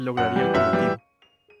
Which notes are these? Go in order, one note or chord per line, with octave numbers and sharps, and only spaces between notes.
F#2 F#5
E3 G3
F#2 E5
E3 G3